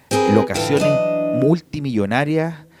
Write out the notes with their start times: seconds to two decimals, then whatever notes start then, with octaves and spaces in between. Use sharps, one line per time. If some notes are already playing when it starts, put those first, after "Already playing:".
0.11 C4 G4 G#4 A#4 B4
0.54 D2 A2 E3 F4 G5
0.77 E3 F#3 D4 D#5